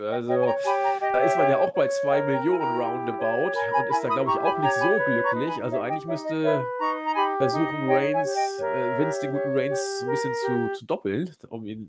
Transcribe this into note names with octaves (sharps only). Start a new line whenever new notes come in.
D#5 G5
C#5 D#5 G5
G#5
G5 A#5
G4 G#5 B5
G5 A#5
G4 D#5
C#5 E5
C#5
C#5
A#4 D#5 G5
G5 A#5
E4
G#5
G5 A#5
G4
C#5
A#4 G#5 B5
G#5 B5
E4 G#5 B5
B5 D#6
G4 A#5 C#6
G#5 B5
C#5 G5 A#5
G#5 B5
B4
A#5 C#6
D#4
G#5 B5
G4 C#5 E5
D#5 G5
D#4 C#5 E5
D#5
B4 C#5 E5
D#4 A#5 C#6
A#5
G4 G#5 B5
C#5
D#4
D#5
C#5 D#5 G5
E5 G#5
G4
D#5 G5
A#4 C#5 E5
G4
C#5
G4
A#4
G4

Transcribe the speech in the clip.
Also, da ist man ja auch bei 2 Millionen roundabout und ist da, glaube ich, auch nicht so glücklich. Also, eigentlich müsste versuchen Reigns, äh, Vince den guten Reigns so ein bisschen zu, zu doppeln, um ihn